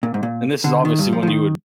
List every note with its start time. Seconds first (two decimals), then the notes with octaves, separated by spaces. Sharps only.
0.03 A#2
0.14 G#2
0.23 A#2
0.64 D3
0.85 D#3
0.99 G2
1.13 F3
1.23 F3
1.27 D#3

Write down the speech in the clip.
And this is obviously when you would